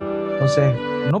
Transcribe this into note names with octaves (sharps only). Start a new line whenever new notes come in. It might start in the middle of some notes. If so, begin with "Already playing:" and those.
Already playing: E3 G3 D4
D5
D3 B3 D4 B4